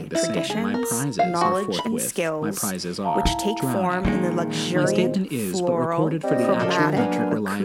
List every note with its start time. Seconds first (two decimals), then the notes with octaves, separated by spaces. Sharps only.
0.15 E4
0.37 E4
0.50 G#4
0.74 A#4
1.19 F5
1.41 F#4
1.79 B5
3.04 F5 A5 A#5
3.25 E4
4.05 A#2 D#3 G3 G#3
4.84 F4 C5 D#5
6.24 G3 C4 D#5
6.60 F#2 C#3 D4 F4 A4
6.97 F#3 A#3 B3 D4 G#5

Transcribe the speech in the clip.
same, traditions, my prizes knowledge, and skills, my prizes are which take drowning. form in the luxuriant, is, floral, recorded for the actual chromatic, metric reliably